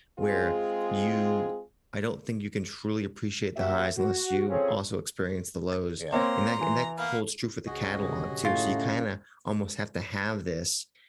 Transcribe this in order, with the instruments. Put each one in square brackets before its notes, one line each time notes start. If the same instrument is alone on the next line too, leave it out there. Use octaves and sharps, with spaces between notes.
[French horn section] G#3 C4 F4 G#4
[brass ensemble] A#3 C#4 F#4 G4 E5
F#4
C4 C#4 F4 G#4 A4 C#5
[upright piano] A#3 C4 C#5 [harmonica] A#5 C6
[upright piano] E3
[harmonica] A#3 B3 F5
[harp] C#2 [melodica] F#4 G#4 D#5
[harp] G1 B2 F#3
[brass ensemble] A2 [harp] C#4 [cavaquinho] F4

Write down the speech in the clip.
where you, I don't think you can truly appreciate the highs unless you also experience the lows, Yeah. and that and that holds true for the catalog too. So you kind of almost have to have this